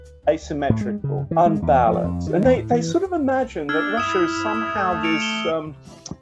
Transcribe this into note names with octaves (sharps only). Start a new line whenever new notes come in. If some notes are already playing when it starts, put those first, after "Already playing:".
A2
G#3
C#3
E3
G#3
E2
F3
F2
D#3
E2
A2
E3
D4 E6 F6 G#6
E4 D#6 E7
A3
C#7 D7 F7
E7 G7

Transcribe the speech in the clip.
asymmetrical, unbalanced. And they, they sort of imagine that Russia is somehow this um,